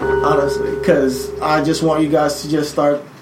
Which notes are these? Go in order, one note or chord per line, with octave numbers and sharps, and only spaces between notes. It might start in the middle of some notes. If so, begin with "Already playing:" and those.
C#2 G4 G#4 C5 A#5 F#6